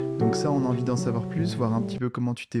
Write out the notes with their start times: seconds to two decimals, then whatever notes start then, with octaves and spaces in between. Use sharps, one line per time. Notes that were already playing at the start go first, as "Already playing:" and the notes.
Already playing: C3 E4 G4
0.20 F#3 F#4 A4
0.60 C3
0.98 F#3
1.37 A2
1.77 G3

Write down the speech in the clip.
Donc ça, on a envie d'en savoir plus, voir un petit peu comment tu t'es